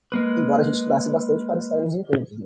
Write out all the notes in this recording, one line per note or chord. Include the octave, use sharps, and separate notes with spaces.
G#3 A#3 B4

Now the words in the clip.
Embora a gente estudasse bastante para estar nos encontros, né?